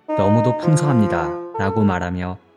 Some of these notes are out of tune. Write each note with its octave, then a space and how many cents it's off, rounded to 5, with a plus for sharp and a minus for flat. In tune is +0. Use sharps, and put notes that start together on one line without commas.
D#4 -20
F3 -10
A4 +30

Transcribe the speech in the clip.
너무도 풍성합니다. 라고 말하며